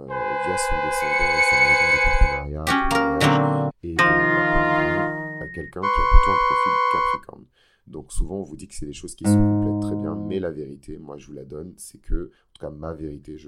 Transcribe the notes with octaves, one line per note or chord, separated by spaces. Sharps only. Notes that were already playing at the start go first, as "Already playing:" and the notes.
B4 C5 G#5
C#7
C#4 F#4 G4
A#3 A#4
A#2 D3 F#3 A#3 C4
D#3 F3 F4 A#6
B4 C6 C#6
G#2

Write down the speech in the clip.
via son descendant et sa maison des partenariats, du mariage et de la communion, quelqu'un qui a plutôt un profil Capricorne. Donc souvent on vous dit que c'est des choses qui se complètent très bien, mais la vérité, moi je vous la donne, c'est que, en tout cas ma vérité, je